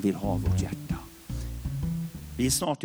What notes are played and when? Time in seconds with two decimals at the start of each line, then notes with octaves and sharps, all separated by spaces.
0.23 G#1
0.46 F#2
0.59 D3
0.92 E4
1.29 A#1
1.65 C#3
1.83 E3
2.15 D2
2.48 D3